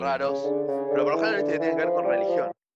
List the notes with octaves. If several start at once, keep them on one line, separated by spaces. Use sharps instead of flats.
C#3
D3
C#3
D3
E3
D3
E3
F3
G3
F3